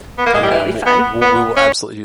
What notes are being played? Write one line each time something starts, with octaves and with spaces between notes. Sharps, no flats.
B3
A#3
G#3
G3
E3
B3
B3
C#4